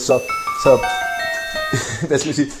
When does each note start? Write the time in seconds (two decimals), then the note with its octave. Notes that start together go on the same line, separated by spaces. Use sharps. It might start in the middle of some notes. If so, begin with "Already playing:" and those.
0.11 E7
0.29 E6 C#7
0.47 D6 C#7
0.65 A#5 E7
0.83 F#5 G6
1.01 F5 G6
1.19 E5 A#6
1.37 G6
1.55 D#5 A#6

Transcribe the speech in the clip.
så, så, hvad skal man sige?